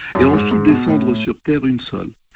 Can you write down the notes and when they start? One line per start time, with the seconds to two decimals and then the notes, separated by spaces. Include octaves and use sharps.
0.15 F#2
0.33 G#2
0.51 G#2
0.69 B2
0.87 A2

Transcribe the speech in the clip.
et en fit descendre sur terre une seule.